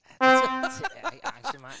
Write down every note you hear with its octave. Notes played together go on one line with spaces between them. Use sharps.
C4